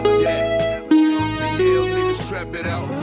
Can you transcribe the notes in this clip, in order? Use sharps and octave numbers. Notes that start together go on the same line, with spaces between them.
G#4
E5
D#4
F#4